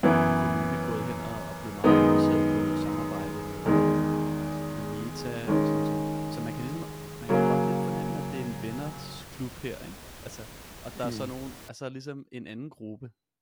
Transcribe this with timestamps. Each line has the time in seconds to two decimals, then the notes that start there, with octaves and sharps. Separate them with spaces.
0.03 F#2 E3 B3 E4
1.84 F#2 D#3 G#3 B3 D#4
3.65 E2 D#3 G#3
5.48 D#3 G#3 C#4
7.29 C#3 F#3 A#3 C#4